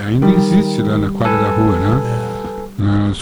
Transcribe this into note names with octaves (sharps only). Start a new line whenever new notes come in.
D#3 G3
A4 B4 G#5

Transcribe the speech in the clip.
ainda existe lá na quadra da rua, né? É. Nós